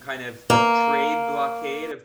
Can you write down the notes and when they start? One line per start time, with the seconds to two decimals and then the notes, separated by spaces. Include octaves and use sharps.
0.50 A#3